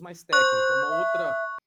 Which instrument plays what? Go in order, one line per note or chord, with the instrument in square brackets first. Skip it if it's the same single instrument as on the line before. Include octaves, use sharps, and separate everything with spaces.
[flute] C5 [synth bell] C#6 F#6
[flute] E5